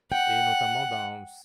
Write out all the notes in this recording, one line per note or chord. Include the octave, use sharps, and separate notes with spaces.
F#5 G5